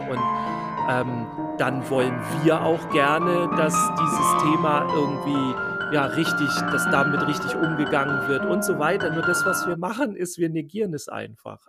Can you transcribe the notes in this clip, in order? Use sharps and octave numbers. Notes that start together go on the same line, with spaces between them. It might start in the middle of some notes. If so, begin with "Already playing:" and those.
Already playing: C#2
A3 C6
E3 B5
G1 A#5
G1
D#3
A1
A1
E3
F1
G3 C#6
D3 D6
F2 D#6
D#6
F2
D6
F3 C6
C#6
B5
C2 C6
C4
B5
G3
F1 E6
F6
F1
F#6
D#3
F#6
A#1 F6
E6
A#1
F#6
F6
F#3
F6
D#2 E6
F6
B3
F#6
G3
F#6
G#1 F6
G#3
E3
G1 F#6
F6
G1
E6
D#3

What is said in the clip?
Und ähm, dann wollen wir auch gerne, dass dieses Thema irgendwie ja richtig, dass damit richtig umgegangen wird und so weiter. Nur das, was wir machen, ist, wir negieren es einfach.